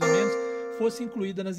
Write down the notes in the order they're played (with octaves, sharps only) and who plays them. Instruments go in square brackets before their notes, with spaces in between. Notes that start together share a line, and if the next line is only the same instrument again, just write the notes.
[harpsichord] A#3 C4 A#4 D5 F5 A#5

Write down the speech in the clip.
ou menos, fosse incluída nas